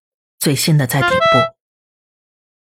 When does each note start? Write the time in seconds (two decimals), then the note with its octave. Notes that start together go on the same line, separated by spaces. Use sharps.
1.01 F4
1.11 C5
1.20 E5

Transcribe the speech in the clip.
最新的在顶部。